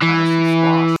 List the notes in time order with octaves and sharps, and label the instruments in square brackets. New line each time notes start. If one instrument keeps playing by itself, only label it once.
[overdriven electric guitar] E3